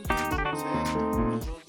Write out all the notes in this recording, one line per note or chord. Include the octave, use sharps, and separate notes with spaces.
D#2 D#4 G4
D3 F#4
G4
D4 F#4
D3 C4 D#4
D#2
A3
A#2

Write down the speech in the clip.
you take? I hope